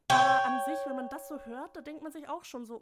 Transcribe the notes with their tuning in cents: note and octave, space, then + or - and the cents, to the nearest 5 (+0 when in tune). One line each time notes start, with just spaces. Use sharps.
C#5 +0 G5 +0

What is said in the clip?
Aber an sich, wenn man das so hört, da denkt man sich auch schon so,